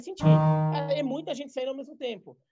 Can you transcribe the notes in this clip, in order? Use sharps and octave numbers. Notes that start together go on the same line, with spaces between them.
D#3